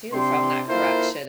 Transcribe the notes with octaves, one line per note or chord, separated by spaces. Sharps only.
C3 D4 G5 C6
A#3 E4 F4 A4 A#4 C5